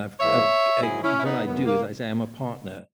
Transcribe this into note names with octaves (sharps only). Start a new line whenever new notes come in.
G#2 E3 A#3 C#5 E5
G#2 F#3 A#3 E4 G#4
C#4 E4
E4
B3 D#4
F#2 D#3 G#3 B3
A#3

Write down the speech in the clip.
I've, I've I, what I do is I say I'm a partner